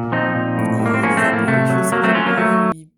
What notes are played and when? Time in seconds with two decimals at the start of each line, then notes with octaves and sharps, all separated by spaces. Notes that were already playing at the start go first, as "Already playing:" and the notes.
Already playing: A#2
0.12 F3 C4 D#4
0.35 A#2
0.58 A2
0.79 A2
0.86 A#3
0.94 C4
1.03 F3 A#3 C#4
1.17 A3 C4
1.25 A2
1.33 A#3
1.48 C3 A3
1.70 F#3
1.92 F#3 A#3
2.04 A3 C4
2.15 F#3 C#4 F4
2.26 A#3
2.38 F#3 A3